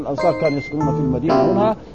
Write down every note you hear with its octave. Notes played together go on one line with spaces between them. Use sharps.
D#4 C5 C7
C7
D#2 A4
B2 G3 E4 F4 G4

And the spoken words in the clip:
الأنصار كانوا يسكنون في المدينة هنا